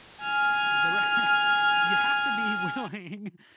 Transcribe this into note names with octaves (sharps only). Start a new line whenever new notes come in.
G#5 F6